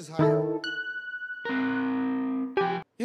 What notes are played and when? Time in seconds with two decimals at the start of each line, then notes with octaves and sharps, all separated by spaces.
0.19 D#3 E4 A4
0.64 F#6
1.45 C4 A#4
2.57 F3 G4 G#5